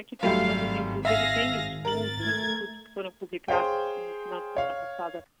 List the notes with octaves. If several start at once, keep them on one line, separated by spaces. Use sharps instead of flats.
G#1 F#2 G3 A3 F5
G#4 E5 F5 A#6
A#4 A6 F#7
A3 G#6
G#4 C5 C#5 F5 G5
C#5 F5